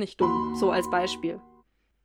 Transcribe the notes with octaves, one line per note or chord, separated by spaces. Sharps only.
D#2 F#4 B5 C6